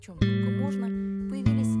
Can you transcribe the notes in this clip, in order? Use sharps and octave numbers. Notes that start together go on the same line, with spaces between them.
A2 G3
A2